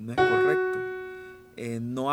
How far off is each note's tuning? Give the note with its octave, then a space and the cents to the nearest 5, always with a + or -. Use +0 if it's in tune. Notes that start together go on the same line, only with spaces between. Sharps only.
F#4 +5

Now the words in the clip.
no es correcto. Eh, no